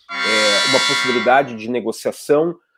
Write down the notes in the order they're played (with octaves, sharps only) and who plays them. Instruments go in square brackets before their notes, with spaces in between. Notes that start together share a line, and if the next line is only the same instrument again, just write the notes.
[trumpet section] G3 C4 F5 B5 C#6